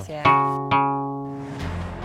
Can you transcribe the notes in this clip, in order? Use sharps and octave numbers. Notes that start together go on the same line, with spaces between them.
C#3 F#4
C#3